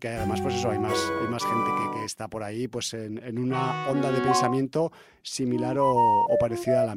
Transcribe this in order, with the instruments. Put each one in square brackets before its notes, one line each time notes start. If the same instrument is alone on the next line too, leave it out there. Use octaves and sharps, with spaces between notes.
[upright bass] F#2 G3 [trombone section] F#4 [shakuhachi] G5
[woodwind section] C#2 E4 C#6 [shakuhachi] B4
[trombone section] B2 D3 [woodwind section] G3 D6 [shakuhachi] B5
[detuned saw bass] D#3 [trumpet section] B3 F#4
[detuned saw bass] B3 [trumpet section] C#4 [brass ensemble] F#4
[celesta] F#5 C6
[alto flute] D#4
B5
A#5
D5
F4
E5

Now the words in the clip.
que además, pues eso, hay más, hay más gente que, está por ahí, pues en, una onda de pensamiento similar o, parecida a la